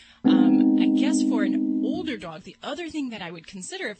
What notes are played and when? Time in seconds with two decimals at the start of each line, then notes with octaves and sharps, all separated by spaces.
0.25 G#3 B3 C4 D#4